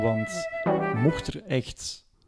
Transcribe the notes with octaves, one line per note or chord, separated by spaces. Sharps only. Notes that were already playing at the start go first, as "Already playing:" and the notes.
Already playing: E5
E3 G3 C#4 F#4
G4
A4
B4